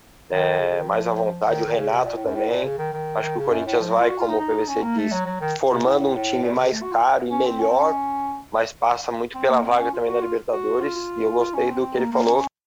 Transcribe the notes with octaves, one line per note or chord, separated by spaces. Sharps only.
D#3
C#3
C#3
D#3
F3
D#3
D#3
C#3
C3
A#2
A2
F#2
A2
A#2
C#3
D#3
D#3
D#3
C#3
F#2
A2
F3
F#3
F4
F#4
F4
D#4
D#4
C#4
A#3
A3
F#3
F#3
D#3
C3
A2
A2
A#2
C3
C#3
A3
F#4
F4
C#4
C4
C#4
C4
C#4
C4
A#3
C4
C#4
F4
F#4
F4
F#4
F4
F4
F4
C#4
C4
A#3
A#3
C#4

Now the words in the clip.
é, mais à vontade, o Renato também. Acho que o Corinthians vai, como o PVC diz, formando um time mais caro e melhor, mas passa muito pela vaga também na Libertadores. E eu gostei do que ele falou,